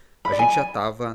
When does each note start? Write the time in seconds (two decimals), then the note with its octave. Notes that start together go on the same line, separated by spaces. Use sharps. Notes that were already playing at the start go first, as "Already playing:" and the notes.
0.25 B5
0.32 D5
0.39 G#5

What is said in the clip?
A gente já estava